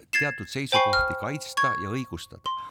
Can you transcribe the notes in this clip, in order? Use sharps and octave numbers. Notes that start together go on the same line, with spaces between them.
G#6 A6 C7 E7
C5 G5 G#5 B5 C#6 C7
F6
C#6 G#6
C6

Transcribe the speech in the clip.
teatud seisukohti kaitsta ja õigustada,